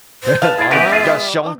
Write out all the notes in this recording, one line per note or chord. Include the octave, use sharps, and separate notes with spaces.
C5
B4 F5 A5
E4 G#4 D5
B3 C#4 G4 A#4 B4 E5
E3 F4 G#4